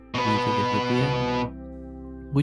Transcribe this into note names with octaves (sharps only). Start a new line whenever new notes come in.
B2 B3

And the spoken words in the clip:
di titik itu ya. Gue